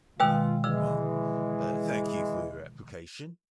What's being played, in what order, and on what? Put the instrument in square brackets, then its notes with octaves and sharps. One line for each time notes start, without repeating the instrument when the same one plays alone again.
[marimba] B2 D#3 G#3 [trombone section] F4 [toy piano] B4 G5 E6
[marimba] D3 F3 [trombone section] E3 G#3 [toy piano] E6